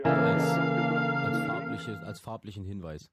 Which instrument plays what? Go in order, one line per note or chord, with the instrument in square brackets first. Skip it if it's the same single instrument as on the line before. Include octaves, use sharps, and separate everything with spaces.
[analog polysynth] C#3 A#3 A4 [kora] E3 [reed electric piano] C#4 A#4 [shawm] F5